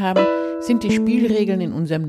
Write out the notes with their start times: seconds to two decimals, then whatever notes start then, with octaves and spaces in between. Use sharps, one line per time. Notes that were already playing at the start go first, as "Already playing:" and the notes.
0.16 E4 B4 D5
0.89 A3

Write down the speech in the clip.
haben, sind die Spielregeln in unserem